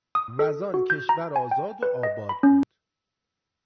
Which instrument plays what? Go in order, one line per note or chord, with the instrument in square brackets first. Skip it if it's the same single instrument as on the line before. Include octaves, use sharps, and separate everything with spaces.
[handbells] D#6
A4
F#4
G6
A#5
G#5
G5
B4
D#5
B5
C#4